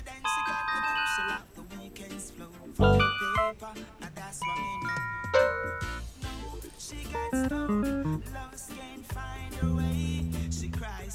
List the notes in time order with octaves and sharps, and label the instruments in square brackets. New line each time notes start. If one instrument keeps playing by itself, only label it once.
[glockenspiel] A5 B5 C6 D#6 G#6 D#7
G6
D#6 G6 A#6
A5 G6 E7
F#6 G6 D#7 E7 F#7
F#6
[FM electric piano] G1 A3 B3 F6
D6 D#6 F#6
E5 C6
[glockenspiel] B5 C#7 D7
F6 A#6
[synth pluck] A#4 C5 D5 [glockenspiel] E6 F#6 C#7
[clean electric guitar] A#4
C4
D4
G#3
C#4
D#3
[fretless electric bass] E2